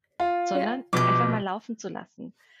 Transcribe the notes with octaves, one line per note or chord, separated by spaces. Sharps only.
F4
A#1 B2 D6 G6